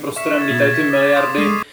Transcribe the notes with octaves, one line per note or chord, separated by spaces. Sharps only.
E5 C#6 F6 B6 E7
G#6 A6
B6
D6 A6
C6 D#6
G#3 C#6 F6 G#6 C7 D#7